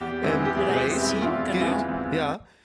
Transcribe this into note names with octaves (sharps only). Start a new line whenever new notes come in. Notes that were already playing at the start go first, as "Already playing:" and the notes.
Already playing: E2 G4
E3 G#3 C4
G4
E2 G#4
G4
E3 G#3 C4
E4
E2 F4
E3 G#3 C4
E2